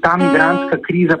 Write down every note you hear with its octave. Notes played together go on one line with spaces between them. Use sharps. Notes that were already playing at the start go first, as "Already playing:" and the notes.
C#4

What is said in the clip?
ta migranska kriza